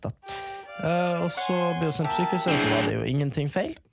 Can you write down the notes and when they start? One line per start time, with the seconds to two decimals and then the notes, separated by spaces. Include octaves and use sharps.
0.25 G4
0.66 D5 F5
1.37 C#5 F#5 G#5 C6
2.04 A#3 G4 E5 A5
2.48 F#3 C4 D4 E4 G#4 G#5